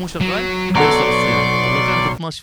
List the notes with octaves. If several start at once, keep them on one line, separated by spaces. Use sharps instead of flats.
F#3
B1 F#3 A4 D5 F#5 A#5 C6 C#6